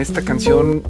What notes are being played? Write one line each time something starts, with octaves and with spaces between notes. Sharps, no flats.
F#3
A3
C4 A#4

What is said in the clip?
esta canción